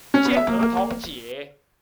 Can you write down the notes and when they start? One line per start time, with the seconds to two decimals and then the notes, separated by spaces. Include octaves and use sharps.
0.14 C#4
0.25 B3
0.37 E5
0.48 A#3
0.59 A#3